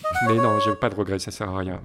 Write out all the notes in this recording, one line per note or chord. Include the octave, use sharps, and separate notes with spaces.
D#5
F#5
C#5
C#5